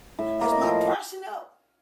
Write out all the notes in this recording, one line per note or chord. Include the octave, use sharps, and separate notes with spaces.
A2 E5
A#3
D#5
F3